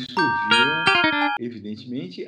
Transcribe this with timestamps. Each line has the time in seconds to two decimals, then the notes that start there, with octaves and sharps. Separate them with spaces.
0.17 A#5 D6 G6
0.51 A#4 F6 G#6 D#7 G7
0.86 G4 F6 G#6 D#7 G7
0.95 F4
1.04 D#4
1.12 D4
1.22 G#5